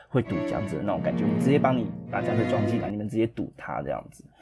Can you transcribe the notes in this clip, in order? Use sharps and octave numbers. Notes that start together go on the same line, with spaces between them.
F#3 D4 E4 C#5
D#2 A#2 C#3 F3 G#3 A#3
G#2 B2 F3 B3 F4 D#5